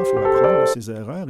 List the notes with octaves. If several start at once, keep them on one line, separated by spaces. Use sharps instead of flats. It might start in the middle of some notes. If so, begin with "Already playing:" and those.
Already playing: G4 C5
G4
A4
C5
A4 D5